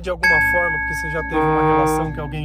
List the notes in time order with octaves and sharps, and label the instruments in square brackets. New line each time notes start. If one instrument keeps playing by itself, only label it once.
[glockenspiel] A5 G#6 C#7
[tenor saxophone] D#3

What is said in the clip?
de alguma forma porque você já teve uma relação que alguém